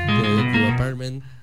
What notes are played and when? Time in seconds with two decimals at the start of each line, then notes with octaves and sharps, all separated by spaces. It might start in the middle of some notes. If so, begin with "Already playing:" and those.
Already playing: F4
0.09 G#3
0.24 G#3
0.38 B2
0.54 A#3
0.69 B2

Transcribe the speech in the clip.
de The Blue Apartment,